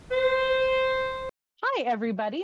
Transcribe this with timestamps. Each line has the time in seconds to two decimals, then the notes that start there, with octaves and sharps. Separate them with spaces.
0.11 C5